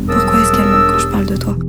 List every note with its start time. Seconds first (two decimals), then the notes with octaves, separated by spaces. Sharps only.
0.09 C#3 G#4 A#4 A5 D#6 E6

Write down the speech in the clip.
Pourquoi est-ce qu'elle ment quand je parle de toi?